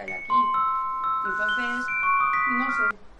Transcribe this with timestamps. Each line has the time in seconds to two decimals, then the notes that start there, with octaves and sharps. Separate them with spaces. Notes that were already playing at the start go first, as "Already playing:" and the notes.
0.08 C#7
0.30 C6
0.54 E6
1.04 E6
1.25 F#6
1.49 G7
1.88 D7
2.03 C#6
2.20 D#6
2.33 B6
2.69 F6